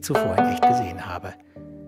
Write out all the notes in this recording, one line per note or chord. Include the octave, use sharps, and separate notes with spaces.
A3
B3
B3